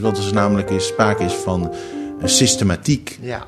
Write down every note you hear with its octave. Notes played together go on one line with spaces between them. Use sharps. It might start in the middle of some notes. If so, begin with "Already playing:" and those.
G4
C5
A#4
A4
F4
G4
F4
D4
C4